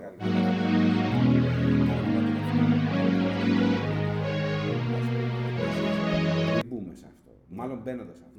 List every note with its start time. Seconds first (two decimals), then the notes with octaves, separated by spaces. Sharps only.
0.18 G#2 F#3 A#3 F#4
0.63 D#4
1.07 E2 B2 G#3 C#4
1.52 C#4
1.96 G#2 D#3 A#3
2.42 B3
2.87 G#2 F#3 A#3 C#4
3.32 B4
3.76 G#2 D#3 G#3
4.20 C#5
4.65 B2 A#3
5.54 F#2 E3 G#3 C#5
5.99 D#5